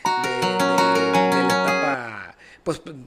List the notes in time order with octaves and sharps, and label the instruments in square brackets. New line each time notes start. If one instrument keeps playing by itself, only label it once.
[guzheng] F#4 [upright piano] A#5
[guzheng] A#4
F#3
C#4
[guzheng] F#4 [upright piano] A#5
[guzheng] A#4
[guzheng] F#3 [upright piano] G#5
[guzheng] C#4
C#4
G#4